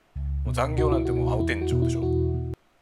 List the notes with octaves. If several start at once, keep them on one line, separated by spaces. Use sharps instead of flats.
C#2
B2
C#2 F#4
E4
B2 F#4
E2 E4
F#4
B2
E4
E4
E2 F#4
B2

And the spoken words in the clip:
もう残業なんてもう青天井でしょ。